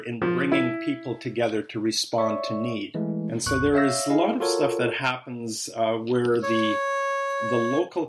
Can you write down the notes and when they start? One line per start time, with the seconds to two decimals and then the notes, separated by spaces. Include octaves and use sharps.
0.22 F3
0.52 E4
2.18 C#5 D5 E5 C#6
2.95 E3 G#3 A3
3.46 A1 E2 C#6 F#6
3.74 C#5 E5 F5 E6 A#6
4.10 E4 G#4 D#5 F5
4.40 F4 F#4 A4 A#4 C#5
6.43 C#5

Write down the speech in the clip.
in bringing people together to respond to need. And so there is a lot of stuff that happens uh, where the the local